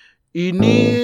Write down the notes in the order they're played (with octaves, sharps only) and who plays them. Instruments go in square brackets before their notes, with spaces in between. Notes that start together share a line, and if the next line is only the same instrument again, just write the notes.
[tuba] A1 [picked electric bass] A2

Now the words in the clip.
ini